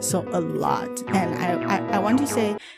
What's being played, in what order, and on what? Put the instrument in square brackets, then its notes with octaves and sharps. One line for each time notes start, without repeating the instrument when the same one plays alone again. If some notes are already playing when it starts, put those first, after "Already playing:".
Already playing: [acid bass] G#2 [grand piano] B3 F#4
[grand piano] B3
B3
[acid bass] G#2 [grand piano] B2
[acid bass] A#2
[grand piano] E4
[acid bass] A#2
[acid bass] G#2 [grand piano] A#3
[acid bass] G#2
[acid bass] G#2 [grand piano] G#4